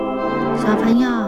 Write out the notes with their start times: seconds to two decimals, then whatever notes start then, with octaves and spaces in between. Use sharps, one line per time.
0.17 D3 G3 A#3 C5
0.50 A4